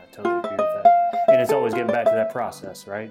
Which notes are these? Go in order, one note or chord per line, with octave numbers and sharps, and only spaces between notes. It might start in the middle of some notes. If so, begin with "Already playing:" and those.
F4
E5
D#5
F5
F5
E5
A4
F4
D5
E5